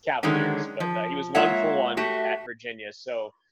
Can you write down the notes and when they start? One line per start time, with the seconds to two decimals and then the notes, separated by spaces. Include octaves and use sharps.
0.23 D3 D#3 F#3 G#3 C#4
0.80 F3
1.35 G#3 A#3 F4 C#5 E5 F#5
1.97 A3 F#4 G4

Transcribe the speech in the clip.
Cavaliers. But uh, he was one for one at Virginia, so